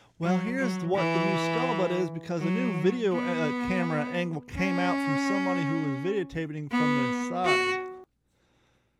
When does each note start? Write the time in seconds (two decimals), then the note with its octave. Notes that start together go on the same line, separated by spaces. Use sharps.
0.23 F#3
0.59 F#3
0.94 E3
2.39 F#3
3.12 B3
4.56 C#4
6.71 B3
7.44 F#4